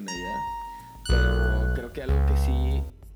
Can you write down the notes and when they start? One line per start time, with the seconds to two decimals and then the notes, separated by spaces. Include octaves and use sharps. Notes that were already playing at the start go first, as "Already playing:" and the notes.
0.08 A#5
1.05 B1 F#6
2.09 C#2